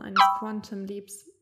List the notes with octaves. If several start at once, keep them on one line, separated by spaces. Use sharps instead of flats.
G5 B5 C#6 D#6 E6